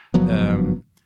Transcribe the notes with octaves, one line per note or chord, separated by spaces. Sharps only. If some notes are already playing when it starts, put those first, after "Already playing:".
F#1 F3 F#3 B3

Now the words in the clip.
Um,